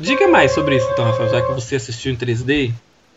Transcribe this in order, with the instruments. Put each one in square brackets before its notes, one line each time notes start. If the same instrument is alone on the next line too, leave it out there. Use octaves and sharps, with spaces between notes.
[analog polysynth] C5 C#5